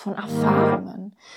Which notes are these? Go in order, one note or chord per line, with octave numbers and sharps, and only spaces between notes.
G#2 D#3 G3 A#3